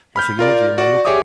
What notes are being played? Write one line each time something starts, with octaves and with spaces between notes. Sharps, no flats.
B5 F6 G6
F4 A#4 D5
F#4 D5
G4 G#4 C#5 E5 D6 D#6